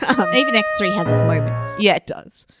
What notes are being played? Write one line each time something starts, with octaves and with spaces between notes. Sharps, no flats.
D#5
A#1 B4 D#5
C#5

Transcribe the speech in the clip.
Um, Even X3 has its moments. yeah, it does.